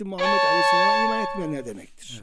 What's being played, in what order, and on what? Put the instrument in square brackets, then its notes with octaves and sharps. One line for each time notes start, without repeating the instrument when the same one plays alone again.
[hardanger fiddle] C#5 A5